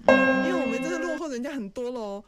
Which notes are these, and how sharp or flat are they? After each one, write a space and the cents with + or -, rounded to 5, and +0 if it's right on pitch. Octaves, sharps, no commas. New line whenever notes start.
C4 +0 C5 +35